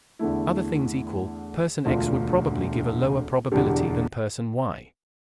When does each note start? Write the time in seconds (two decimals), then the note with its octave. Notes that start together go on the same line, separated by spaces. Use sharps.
0.19 E2 D3 A3 E4
1.85 E1 D2 D3 F4
3.52 E1 E2 D3 G4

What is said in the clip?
Other things equal, person X would probably give a lower probability than person Y.